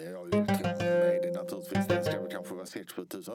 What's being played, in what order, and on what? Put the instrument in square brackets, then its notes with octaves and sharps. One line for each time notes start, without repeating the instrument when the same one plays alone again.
[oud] G#3
G3
F3
F3
G3
F3
D#3